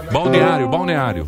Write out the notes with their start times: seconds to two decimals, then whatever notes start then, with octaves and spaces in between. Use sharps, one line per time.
0.25 C3
0.33 F#3
0.41 C4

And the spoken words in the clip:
Balneário, balneário.